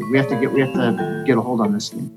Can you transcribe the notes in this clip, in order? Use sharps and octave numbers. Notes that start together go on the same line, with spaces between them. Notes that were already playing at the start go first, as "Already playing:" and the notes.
C#6 B6
G#4 C#5 D5
A#4 F5 B5 G#6
C4 G4 E7 F7
F#3 G3 B3 E4 F#4
D#3 F4 A4 G5 G6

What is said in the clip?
We have to get. We have to get a hold on this thing.